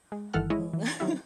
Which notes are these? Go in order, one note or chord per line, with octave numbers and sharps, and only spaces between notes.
G#3
G1 D#3 E3 A4 F#5 F6
G#3 E4 C#5 D#5
E3
D#3 F#3 G3 E4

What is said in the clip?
うん、